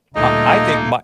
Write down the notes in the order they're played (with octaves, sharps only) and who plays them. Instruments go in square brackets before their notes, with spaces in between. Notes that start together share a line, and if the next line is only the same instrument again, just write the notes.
[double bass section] D2 A#2 G3 [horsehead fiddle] A3 F4 [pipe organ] A#3 D#4 [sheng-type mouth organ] D#5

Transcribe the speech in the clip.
I, I think my.